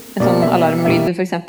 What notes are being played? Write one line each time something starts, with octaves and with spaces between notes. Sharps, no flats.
B2 G3 A#3 D5
E5
B2 G3 A#3 E5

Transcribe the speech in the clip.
En sånn alarmlyder f.eks.